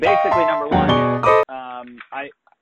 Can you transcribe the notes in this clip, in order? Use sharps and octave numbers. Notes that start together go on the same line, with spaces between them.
D#5 F5 G5 C#6
E5 A5 C6
E1 D#2 F#3 F#5 G5
B2 G#4 D5 C#6 G7
A4 C5 D#5 B5 D6 D#6